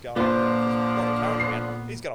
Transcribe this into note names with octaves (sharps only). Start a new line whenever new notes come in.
A#2 D3 F3 F4 B4 C5 D6
B3 C7